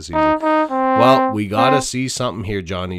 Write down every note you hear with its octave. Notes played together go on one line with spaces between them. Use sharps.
D#4
D#4
C4
C4